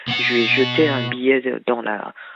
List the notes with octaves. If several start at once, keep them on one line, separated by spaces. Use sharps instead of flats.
B2 F#5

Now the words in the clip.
Je lui ai jeté un billet dans la